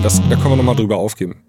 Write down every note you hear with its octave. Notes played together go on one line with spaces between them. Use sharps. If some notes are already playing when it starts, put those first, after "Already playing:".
Already playing: F#2
F#3
C#3 F3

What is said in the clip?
Das, da können wir nochmal drüber aufgeben.